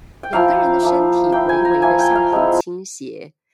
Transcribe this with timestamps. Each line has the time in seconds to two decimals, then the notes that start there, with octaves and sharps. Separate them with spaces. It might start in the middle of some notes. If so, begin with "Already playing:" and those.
0.23 G5
0.33 F3 A#3 E4 F5
0.83 F3 A#3 E4
1.32 F3 A#3 E4 G5
1.49 G#5
1.65 A#5
1.82 F3 A#3 E4 G#5
1.99 G5
2.15 F5
2.32 F3 G#3 C4 E4